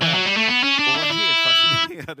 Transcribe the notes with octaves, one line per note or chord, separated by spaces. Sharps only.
E3
F#3
G3
A3
B3
C#4
D4
E4
D4
E4